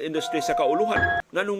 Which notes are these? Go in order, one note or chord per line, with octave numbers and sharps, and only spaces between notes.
B4 F5 F#5
C5 F5
F3 G#4 G#6